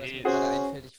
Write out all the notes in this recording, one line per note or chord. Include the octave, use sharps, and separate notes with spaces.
C#4 F#4 G#4 C5